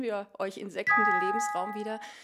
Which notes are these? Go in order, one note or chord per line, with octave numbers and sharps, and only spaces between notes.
G#5 D#6 G#6 B6